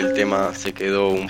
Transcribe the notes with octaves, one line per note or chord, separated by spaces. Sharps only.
C#4 C5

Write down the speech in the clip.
el tema se quedó un